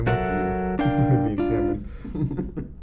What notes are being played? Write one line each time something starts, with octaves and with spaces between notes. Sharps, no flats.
F#3 F#4 A4 A#4 E5 F#5
D4 A#4 F5 G5
D4 F4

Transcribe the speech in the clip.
hemos tenido, definitivamente.